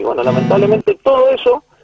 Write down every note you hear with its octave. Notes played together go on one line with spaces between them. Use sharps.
B2 D#3 F3 A3 B3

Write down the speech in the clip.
Y bueno, lamentablemente todo eso